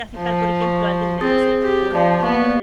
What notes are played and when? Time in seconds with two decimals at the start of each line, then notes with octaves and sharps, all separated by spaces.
0.18 F3
0.62 C#6
1.21 C4 G#4 D#6 A6
1.63 G4
1.94 F3 D5 A5
2.23 A#3 B3 F5 C#6